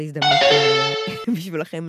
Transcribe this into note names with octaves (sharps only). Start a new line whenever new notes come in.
F#5
F5
C#5
A4